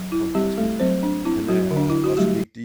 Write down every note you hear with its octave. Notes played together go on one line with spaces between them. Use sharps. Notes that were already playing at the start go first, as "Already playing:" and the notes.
Already playing: F#3
E4
G3 C4 G4
A3 A4
F#3 C4 C5
D4
C4 E4
F#3 F#4
D3
D4
E4
F#4
F#3 G3 A3 G4